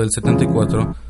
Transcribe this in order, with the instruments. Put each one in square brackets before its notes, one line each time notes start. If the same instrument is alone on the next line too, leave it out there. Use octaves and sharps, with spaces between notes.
[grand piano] F2 C#3 E3 G#3